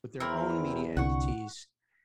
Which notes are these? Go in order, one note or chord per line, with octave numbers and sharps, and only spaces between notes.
E2 C4 E4 A#4
C2 D3 F#5 C#6